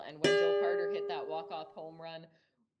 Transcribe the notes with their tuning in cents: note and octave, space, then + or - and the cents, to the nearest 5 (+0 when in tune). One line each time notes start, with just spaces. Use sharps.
G#4 -45 D5 +0